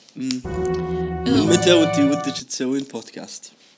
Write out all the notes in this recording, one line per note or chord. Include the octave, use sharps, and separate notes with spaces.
D#2 E3 F3 F#4
A2 E3 F3
D5 F#5